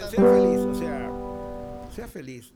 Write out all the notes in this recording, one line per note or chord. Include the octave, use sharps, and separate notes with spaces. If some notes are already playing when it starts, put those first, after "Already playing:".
G3 B3